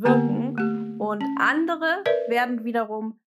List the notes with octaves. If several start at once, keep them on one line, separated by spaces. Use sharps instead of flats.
D3 A#3 B3 G4 A#4 F#5
A3 G4
C#4
A#4 B4 D5 E5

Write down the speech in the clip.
wirken und andere werden wiederum